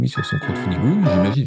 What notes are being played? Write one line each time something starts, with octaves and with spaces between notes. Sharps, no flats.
D#6 G#6 A6
C#2 B2
F2 C#3 D5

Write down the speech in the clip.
mis sur son crowdfunding. Oui, oui j'imagine,